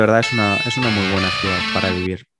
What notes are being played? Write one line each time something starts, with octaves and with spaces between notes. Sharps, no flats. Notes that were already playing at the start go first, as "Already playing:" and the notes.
A4
C#4 F#5
D5 D#5
C4 A4
A3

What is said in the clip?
verdad es una, es una muy buena ciudad para vivir.